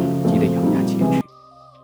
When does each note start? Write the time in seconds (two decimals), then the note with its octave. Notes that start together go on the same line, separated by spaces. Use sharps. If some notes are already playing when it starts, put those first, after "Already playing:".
Already playing: F#2 C#3 F3 A3
0.24 A#2 F3 A3 C4
0.62 A#2 G3 C4 D#4
1.00 C3 E3 G#3 C4